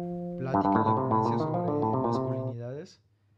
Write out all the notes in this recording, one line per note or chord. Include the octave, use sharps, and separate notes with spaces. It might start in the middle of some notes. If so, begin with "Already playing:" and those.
Already playing: F3
G2
G2
A2
A2
C3
A2
A#2
D#3
F3
D3
A2
C3
A#2
C3